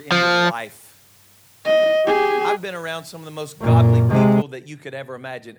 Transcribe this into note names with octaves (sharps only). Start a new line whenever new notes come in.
F3
D#5
G4 G#4
F#2 A#2
C3 G#3